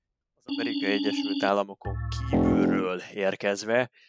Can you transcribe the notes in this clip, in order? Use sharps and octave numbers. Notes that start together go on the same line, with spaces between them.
C#4 D4
C#2 A2
F1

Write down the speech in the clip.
az Amerikai Egyesült Államokon kívülről érkezve,